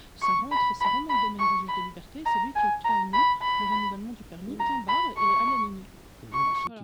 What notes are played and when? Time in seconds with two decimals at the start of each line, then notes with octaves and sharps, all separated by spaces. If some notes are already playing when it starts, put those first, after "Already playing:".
0.22 C#6
0.51 B5
0.81 B5
1.09 B5
1.39 C#6
1.68 B5
2.26 A#5
2.55 G#5
2.84 A#5
3.13 B5
3.42 B5
4.59 A#5
4.89 B5
5.17 C#6
6.33 C#6